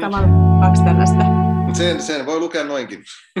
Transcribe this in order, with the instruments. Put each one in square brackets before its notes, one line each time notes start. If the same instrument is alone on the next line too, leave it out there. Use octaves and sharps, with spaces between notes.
[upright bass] F#2 E3 [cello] A3 F#4